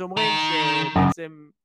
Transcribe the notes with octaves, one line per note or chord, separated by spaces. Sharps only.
D#3
F#2 C#3